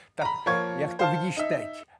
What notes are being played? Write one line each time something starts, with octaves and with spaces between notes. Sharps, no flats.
A#5 B5
F3 A#3 F4 C#5 C#6 G#6
C5 F5 A5
D#4 E5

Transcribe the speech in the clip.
tak jak to vidíš teď?